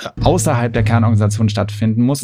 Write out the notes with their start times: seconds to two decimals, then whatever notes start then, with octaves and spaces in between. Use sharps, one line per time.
0.17 A2 A#3
0.77 G#2